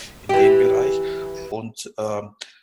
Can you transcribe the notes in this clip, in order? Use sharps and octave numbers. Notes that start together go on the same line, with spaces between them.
E3 G4